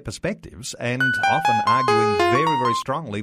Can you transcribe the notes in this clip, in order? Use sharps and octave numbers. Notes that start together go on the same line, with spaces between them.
F#6
G5
G#5
C6
G#4
F4
C#6
A#5
C6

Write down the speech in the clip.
perspectives and often arguing very, very strongly